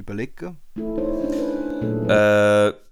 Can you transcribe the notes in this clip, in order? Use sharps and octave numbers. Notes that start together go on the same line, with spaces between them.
A3 E4 A4
D#4 E4 C5 C#5
C#4 D4
B4
A#2 F#3 A3 G#4 A4
F#3 B4 C#5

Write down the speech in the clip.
überlegen könnte. Äh,